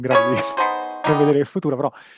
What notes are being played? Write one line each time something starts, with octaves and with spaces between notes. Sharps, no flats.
C#4 E4 G#4 C#5
B3 D#4 G#4 C5
D#3 G3 B3 D#4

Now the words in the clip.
grado di prevedere il futuro, però